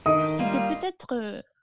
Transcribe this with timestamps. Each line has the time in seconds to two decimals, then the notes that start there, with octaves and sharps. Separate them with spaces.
0.06 D#3 D#5 D#6
0.39 G3 A#3 F4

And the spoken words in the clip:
c'était peut-être euh,